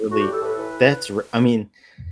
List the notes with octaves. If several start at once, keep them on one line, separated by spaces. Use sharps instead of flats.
A2 F#4
G4
G3
A4
A2 B4
A4
E3 B4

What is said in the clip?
really that's I mean,